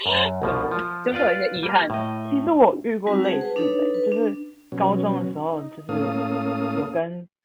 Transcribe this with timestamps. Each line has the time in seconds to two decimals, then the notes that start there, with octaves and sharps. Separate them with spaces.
0.06 F#2
0.42 C2 B2 F3
0.71 F3
1.12 F4 B4 D5 F5 G5
1.63 G3 A#3
1.90 A2 D#5
3.06 G3 G#3 C4 D#4 F#4
3.24 G#4 C5 F#5 A5
3.41 B4
3.56 D4 D#4 A4 B4 C#5
3.94 B4
4.12 D4
4.72 B2 F#3 C#4
5.52 D#4
5.89 A2 A#3 C#4 A4 F5 D#6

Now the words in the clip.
什么的，就会有一些遗憾。其实我遇过类似的、就是高中的时候，就是有跟